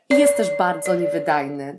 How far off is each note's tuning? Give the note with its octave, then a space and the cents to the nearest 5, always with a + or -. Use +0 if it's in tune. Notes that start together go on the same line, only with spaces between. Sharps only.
D5 -40
D5 -30